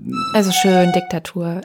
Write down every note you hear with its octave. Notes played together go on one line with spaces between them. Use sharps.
E6
F#5